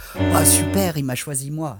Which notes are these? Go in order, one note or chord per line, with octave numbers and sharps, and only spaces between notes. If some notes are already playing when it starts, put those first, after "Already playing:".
F#2 D4